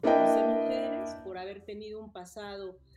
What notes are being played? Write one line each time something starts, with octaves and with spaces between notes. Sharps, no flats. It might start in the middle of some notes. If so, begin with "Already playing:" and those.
A#3 D4 E4 B4 D#5 G5